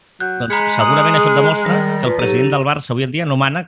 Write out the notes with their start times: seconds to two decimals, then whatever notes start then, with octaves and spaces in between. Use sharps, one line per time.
0.20 F#3 F#6 G6
0.50 G#3 G#4 A#5 B5 C#7
0.79 A#5 D#6 F#7
1.65 D#3 G3 A#6
2.05 A#2 F3 F4 B4
2.19 F#3 D#4 G4 A4 D#7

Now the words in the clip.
Doncs segurament això et demostra que el president del Barça avui en dia no mana